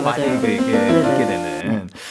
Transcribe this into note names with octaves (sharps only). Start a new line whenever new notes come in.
D4
C4
A#3
C4
A#3 D4
C4 E4
D4 F4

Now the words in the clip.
많이 맞아요. 그 이렇게 네네네. 듣게 되는.